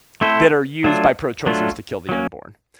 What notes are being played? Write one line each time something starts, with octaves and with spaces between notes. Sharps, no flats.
A3 C4 E4 A4 C5
F#3 A3 D4 F4
F#3 A3 D4 F4
F#3 A#3 C#4